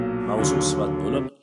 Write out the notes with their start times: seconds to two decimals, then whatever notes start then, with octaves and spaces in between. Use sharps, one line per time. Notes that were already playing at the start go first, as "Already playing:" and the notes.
Already playing: B1 A#2 F#3
0.38 D#2 D3 F#3
1.14 C3